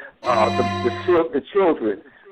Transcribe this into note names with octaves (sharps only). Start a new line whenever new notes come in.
G2 F4 B6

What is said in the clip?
uh, the the the children.